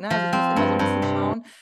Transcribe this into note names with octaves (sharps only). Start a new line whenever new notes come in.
F3
C4
G2
G2
C3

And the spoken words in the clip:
Ne? Also ich muss immer so ein bisschen schauen,